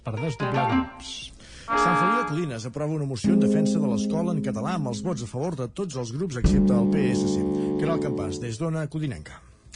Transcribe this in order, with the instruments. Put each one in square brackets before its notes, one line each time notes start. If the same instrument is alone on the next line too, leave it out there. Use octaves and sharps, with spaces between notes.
[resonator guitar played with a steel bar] A#4
G3 G#3
A3 G4 F5
A#3 C4
[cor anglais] A#3 [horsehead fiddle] D4 G#4
[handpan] G#3 C4 G4
[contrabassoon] D2 [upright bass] G3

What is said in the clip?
per desdoblar grups. Sant Feliu de Codines aprova una moció en defensa de l'escola en català amb els vots a favor de tots els grups excepte el PSC. Caral Campàs, des d'Ona Codinenca.